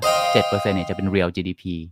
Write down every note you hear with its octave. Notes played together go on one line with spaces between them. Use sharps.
C5 D#5 F5 G5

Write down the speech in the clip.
7%เนี่ยจะเป็น real GDP